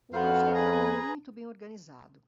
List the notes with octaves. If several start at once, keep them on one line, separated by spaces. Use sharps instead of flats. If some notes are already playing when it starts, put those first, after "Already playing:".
F2 B3 F4 F#4 C5 F5
G#4 B4 G#5 A#5